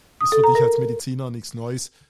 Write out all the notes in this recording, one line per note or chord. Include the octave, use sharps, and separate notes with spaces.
D#6
A4
A#5
A#4